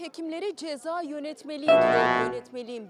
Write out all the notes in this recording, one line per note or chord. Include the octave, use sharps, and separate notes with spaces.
A#1 B2 E5